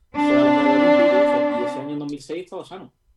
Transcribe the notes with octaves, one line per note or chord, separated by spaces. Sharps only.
C4 D4